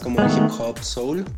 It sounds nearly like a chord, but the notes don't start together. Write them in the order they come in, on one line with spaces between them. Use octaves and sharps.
G#3 B3 D#3 A3